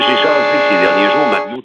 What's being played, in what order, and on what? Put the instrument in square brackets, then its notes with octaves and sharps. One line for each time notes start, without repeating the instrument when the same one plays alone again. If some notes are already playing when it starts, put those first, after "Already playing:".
[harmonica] D4 G#4 C#6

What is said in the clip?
j'ai jasé ces derniers jours, Mario,